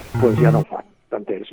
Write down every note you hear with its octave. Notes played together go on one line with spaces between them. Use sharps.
A#2
A2
D#3